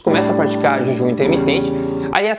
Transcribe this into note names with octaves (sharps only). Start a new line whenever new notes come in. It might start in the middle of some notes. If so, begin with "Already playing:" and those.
A2 G3 D4
E2 C#3 G3 C#4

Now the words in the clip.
começam a praticar jejum intermitente, aliás,